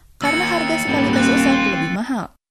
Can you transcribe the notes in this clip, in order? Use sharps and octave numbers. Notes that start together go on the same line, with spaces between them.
D#2 E6 A6 C#7
D#1 G#2 G3
C4 F4 F#6 A6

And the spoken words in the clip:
karena harga sekali tes usap lebih mahal.